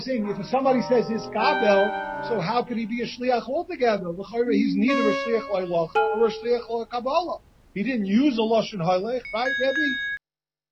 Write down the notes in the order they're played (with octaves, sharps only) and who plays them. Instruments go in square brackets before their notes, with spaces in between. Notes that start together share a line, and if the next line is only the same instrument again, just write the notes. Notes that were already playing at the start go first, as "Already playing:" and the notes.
[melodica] D#4
[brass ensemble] D#3 D5 A#5 [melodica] C4
[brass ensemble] B2 D3 G#3
[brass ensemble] F#3 G4 [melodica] G3 D4 D#4 [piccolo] G5
[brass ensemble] C#3
[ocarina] C#4
[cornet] C#5
[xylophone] A4 G#5 F6
[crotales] C#7
G#6
G#6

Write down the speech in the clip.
saying if somebody says his kabel, so how could he be a shliach altogether? He's neither a shliach loylacha or a shliach kabbalah. He didn't use a lashon halech, right, Rebbe?